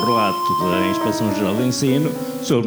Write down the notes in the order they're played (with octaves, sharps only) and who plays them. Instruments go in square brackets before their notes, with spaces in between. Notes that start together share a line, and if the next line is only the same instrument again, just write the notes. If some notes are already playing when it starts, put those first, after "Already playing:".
Already playing: [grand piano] F4 [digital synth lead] C6
[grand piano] D#4
E4
D#4
D4
C#4
B3
C4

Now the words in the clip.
relato da Inspeção Geral de Ensino sobre